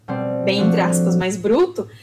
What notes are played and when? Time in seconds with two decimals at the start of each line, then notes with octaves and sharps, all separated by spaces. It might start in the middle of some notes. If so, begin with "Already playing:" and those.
0.08 B2 G3 C4
0.58 F3 A3 D4 F#4